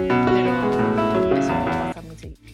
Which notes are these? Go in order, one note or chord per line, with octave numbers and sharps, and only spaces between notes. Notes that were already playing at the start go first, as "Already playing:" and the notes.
Already playing: F#3 C#4
B2
F#4
B3
G#3
A2
E4
F#3
C#3
E2
E2